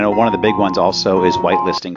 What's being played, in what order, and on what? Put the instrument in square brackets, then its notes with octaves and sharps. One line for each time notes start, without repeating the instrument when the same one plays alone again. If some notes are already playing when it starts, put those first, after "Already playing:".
Already playing: [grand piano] A#1 G#2 F3 C4 F4
[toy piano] F#5 A#5
G#5 C6
[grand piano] C3 F#3 C4 F4 [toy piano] A#5 C#6
[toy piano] G#5 C6